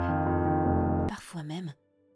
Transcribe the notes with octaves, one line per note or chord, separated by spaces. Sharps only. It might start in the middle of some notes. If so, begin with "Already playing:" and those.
Already playing: F2 F4
D#3
F2
D#3
F1
D#3